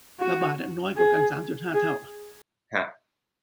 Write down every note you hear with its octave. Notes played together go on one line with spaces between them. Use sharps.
F#4
G#4
G#4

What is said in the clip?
ระบาดเนี่ยน้อยกว่ากัน 3.5เท่า ฮะ